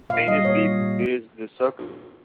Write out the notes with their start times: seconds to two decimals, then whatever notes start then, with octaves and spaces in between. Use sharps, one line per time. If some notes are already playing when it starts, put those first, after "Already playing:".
0.10 A#2 F5
0.27 G3 D#5
0.45 A#2 C#5
0.63 G3
0.80 A#2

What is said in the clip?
changes people is the circle.